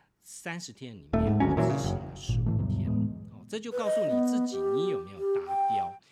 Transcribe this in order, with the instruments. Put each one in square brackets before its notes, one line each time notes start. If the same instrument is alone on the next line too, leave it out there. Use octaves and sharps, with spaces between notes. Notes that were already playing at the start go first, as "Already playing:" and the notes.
[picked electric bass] D#1 A3
G#2
G#1 D2 F#3 C#4
A#2 E3 F#3
C#3
F#1
G#1 A#2
A2 E3 A3
D2 G2 B2 F#3
A2 E3 G#3 B3
[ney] B4
D#5
B3
G4
G4
G5